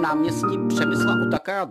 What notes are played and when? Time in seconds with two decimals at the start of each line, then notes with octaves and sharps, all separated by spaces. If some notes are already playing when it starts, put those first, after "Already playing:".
Already playing: D#4 D6
0.10 D4
0.27 A#2
0.43 G3 D#6
0.61 A#3
0.77 D4 F6
0.95 A#2
1.00 F6
1.12 G3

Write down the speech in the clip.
náměstí Přemysla Otakara